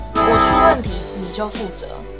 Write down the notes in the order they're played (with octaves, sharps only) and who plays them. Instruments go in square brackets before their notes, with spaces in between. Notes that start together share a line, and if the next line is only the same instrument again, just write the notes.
[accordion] C3 G3 C4 E4 G#4 A4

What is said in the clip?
我出问题，你就负责。